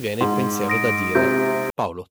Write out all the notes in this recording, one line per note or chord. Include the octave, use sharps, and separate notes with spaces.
G#2 C6
D#6 A#6 D7
C3 G6